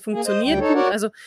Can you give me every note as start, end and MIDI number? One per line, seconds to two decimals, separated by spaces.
0.12 0.22 58
0.12 0.22 68
0.26 0.41 72
0.26 0.41 75
0.45 0.59 38
0.45 0.59 55
0.45 0.59 79
0.60 0.73 63
0.60 0.73 69
0.60 0.73 73
0.74 0.88 66
0.74 0.88 70
0.74 0.88 73
0.74 0.88 74
0.74 0.88 78